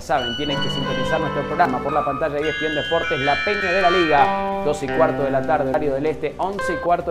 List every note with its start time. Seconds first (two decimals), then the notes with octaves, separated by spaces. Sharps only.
0.17 F#6
0.48 G1 C#5 B5
0.81 B4 C5
1.21 A4
1.89 D6 D#6
2.42 F#6 G#6 C7 F7 G7
2.73 G7
3.02 E6 F#6 G#6 D7
3.21 E6 A6 A#6
3.61 G6 A6 A#6 D7 D#7
3.82 D6 F6 G7
4.18 G3
4.88 C3
6.59 C5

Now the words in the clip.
saben, tienen que sintonizar nuestro programa por la pantalla de ESPN Deportes, La Peña de la Liga, 2 y cuarto de la tarde, horario del Este, 11 y cuarto